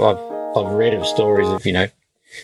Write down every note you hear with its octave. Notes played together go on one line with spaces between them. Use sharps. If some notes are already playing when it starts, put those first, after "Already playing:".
Already playing: A#3
D#4 G#4 D#5
A#3
D#4 G#4 D#5
G#3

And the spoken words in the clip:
I've I've read of stories of you know